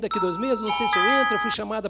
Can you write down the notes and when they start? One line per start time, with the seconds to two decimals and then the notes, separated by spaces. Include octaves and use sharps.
0.11 A#5 E6
0.67 G#5 B5 C#7 F7 G7
0.92 G#5 D#6 G#6 B6 G7